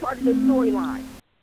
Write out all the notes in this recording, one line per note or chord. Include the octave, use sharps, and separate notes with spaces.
C4
A3
C4